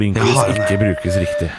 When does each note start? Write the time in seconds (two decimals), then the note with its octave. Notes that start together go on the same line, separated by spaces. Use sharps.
0.19 G4
0.34 D5
0.48 D#5
1.06 D5
1.22 D5